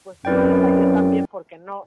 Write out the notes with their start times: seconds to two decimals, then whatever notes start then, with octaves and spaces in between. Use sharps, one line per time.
0.25 F#2 C4 E4 B4 D5 G5